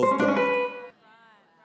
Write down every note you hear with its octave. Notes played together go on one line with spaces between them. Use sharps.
C5
C#4
D4
C#4
B4